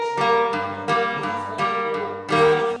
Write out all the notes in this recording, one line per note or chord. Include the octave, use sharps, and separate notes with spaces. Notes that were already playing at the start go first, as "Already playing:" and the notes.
Already playing: A#4
G3 A#3
G2
G3 A#3
G2
G3 A#3
G2
D#3 G3 A#3